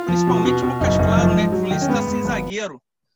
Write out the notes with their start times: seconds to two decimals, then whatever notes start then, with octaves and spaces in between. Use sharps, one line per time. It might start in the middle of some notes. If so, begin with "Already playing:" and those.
Already playing: F4
0.08 F3
0.27 B2
0.45 B2
0.62 B2
0.80 F#1 D#4
0.99 F#1
1.17 F3
1.35 G#2
1.52 F#3
1.71 D#3
1.81 C#4
1.89 G#2 B3
2.07 G#2
2.25 G#1